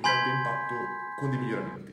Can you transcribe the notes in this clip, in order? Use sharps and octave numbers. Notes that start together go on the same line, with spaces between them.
G#5 B5 C6 G6 G#6 B6